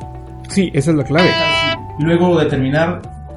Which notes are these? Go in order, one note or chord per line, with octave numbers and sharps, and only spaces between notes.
E4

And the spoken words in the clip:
Sí, esa es la clave. ¿Qué tal si? Luego determinar